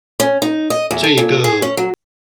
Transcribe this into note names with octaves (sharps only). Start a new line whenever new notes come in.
C#4
D#4
D#5
E2
A4
A#2
G#4
C#4
F#3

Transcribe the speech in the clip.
这个